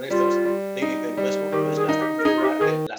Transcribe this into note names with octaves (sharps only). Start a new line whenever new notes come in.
G3 F4
G3
D#4
G3
D#3 G4
G#4
D#4
G4
A#4
D#4 G#4
F4
G4
D#3 G#4